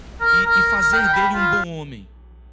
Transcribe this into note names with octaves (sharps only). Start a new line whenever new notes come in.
A#4
A#4
A#4
G5
B5
F4